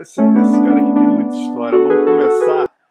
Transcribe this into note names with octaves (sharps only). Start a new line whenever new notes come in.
A3 C#4
B3 D4
B3 D4
B3 D4
B3 D4
F#4 A4
G#4 B4
F#4 A4
F#4 A4
G#4 B4